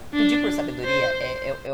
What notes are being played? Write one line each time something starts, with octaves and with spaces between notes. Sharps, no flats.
D4
C5